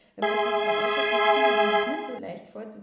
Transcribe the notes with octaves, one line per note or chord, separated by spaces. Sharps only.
G#4 E5 G#5 C6